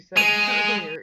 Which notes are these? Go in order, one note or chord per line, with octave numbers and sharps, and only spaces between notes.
G#3 D#7 F7